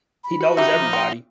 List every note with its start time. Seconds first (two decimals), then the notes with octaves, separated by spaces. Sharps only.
0.24 B5
0.41 F#4
0.57 D#4 G4 E5 A#5
0.74 F3
0.93 F#5 G5 C6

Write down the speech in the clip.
he knows everybody.